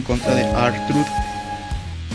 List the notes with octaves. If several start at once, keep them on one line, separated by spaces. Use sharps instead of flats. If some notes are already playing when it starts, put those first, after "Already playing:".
G#2 C#5 D#5 G#5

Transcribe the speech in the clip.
contra de R-Truth